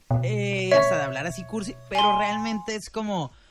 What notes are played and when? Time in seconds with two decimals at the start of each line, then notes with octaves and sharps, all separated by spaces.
0.11 B2
0.71 C#5 E5
1.95 G#5 C6